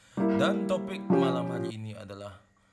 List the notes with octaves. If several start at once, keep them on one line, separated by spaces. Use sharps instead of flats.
G3 A#3 E4
F3 C#4 G4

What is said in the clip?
Dan topik malam hari ini adalah